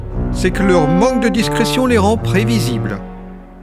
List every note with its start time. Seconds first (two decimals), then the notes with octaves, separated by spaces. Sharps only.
0.12 B1
0.56 C4
1.38 D3
1.87 F2
2.19 A#2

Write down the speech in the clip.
c'est que leur manque de discrétion les rend prévisibles.